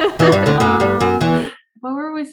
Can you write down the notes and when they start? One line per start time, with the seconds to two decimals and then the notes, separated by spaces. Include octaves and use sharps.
0.19 E2 E3
0.32 G2 G3
0.46 D2 D3
0.60 F#2 F#3
0.80 G2 G3
1.01 F#2 F#3
1.21 E2 E3